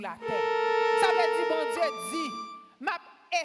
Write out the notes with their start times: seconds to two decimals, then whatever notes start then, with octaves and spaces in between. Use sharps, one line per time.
0.23 A4 A#4
1.79 D6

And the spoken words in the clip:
la terre. Ça veut dire, bon Dieu dit, m'a